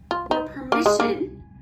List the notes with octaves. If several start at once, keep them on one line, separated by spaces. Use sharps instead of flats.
F4
D#4
A#3
G#3
A#3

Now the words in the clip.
or permission